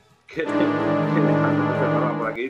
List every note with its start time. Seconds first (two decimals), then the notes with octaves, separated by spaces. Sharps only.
0.44 A2 D#3 E3 G#3 D4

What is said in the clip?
que, que dejarme crecer por aquí.